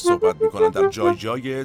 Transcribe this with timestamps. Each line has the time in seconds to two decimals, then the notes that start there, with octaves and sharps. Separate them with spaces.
0.04 F4
0.21 A4
0.40 A4
0.59 A4
0.77 G4
1.01 F4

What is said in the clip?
صحبت می‌کنن؟ در جای جای